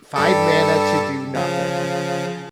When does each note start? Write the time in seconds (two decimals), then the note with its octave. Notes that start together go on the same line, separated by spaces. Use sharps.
0.16 G2 G3 A4
1.35 C#3 F3